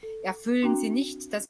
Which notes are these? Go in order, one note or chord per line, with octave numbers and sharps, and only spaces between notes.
A4
C4 D4 F#4 G5 A#5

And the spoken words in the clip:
erfüllen sie nicht das